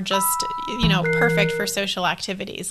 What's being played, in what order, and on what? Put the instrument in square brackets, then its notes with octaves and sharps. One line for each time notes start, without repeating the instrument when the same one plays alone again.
[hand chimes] B5 E6
[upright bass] E3
[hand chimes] A#4 F#6 C7